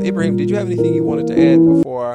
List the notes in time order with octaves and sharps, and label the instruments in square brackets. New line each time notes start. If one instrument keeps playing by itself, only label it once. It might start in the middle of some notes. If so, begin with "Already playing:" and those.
Already playing: [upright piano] G3 A#4
A#2
A#2
E3 A#4
A#3
E3
C#4